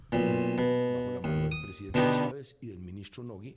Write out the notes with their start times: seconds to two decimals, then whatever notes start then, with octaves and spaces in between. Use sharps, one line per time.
0.12 B1 A#2
0.58 B2
1.24 D#2
1.52 D#6
1.94 B2 D3 B3 D#4 G4